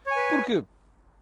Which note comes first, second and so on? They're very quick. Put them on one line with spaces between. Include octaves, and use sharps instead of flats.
C#5 G#5 B4